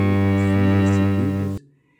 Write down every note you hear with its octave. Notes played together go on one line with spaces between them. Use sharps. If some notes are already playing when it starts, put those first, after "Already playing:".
Already playing: G2